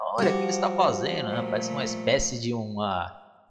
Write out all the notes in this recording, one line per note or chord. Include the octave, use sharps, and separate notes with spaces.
F3 G3 F#4 G4
A#2 A3